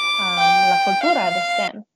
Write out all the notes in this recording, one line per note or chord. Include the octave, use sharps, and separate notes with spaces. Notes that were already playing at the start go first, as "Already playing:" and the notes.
Already playing: D6
G5
F5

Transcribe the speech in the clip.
um, la cultura de STEM.